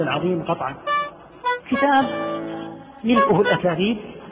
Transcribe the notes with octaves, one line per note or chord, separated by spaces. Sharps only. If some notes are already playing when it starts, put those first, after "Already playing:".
Already playing: A2 F#3
D5
B4
C#5
A2 E3 D5
C#5
B4